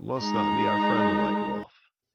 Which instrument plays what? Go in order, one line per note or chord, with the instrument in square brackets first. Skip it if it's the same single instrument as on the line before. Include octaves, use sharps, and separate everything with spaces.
[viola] G#3 D#4 [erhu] A#5